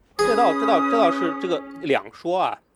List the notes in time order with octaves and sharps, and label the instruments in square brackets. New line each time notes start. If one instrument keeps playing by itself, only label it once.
[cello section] C#4 [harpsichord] G#4 [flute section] B4 D#6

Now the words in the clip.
这倒这倒这倒是这个两说啊，